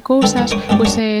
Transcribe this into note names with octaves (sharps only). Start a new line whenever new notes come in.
D3 G3 C4 A4 B4 A#5
E3 F#5 B5
A#4 C5 C#5 D#5 D6 D#6
A#1 G#2 G#3 G4 D5
F#2 D4 C#5 F#5 A#5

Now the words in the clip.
cousas, pois eh,